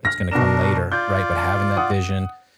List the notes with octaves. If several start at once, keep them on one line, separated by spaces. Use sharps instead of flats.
F6 A#6
B2 D4 A#4 E7
F4 D5 G6
F#5 D#6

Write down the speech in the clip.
It's going to come later, right? But having that vision.